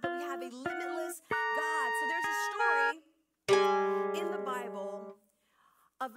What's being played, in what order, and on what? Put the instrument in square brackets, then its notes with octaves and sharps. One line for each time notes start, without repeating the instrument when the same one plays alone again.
[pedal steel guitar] F4
F4 F#5
[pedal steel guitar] A4 D6 F#6 [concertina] A#5
[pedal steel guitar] G#4
[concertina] A#4 G#5
[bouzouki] G3 G#3 G#5